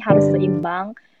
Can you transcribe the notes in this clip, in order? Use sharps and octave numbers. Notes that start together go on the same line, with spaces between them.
G2 D3 G3 D5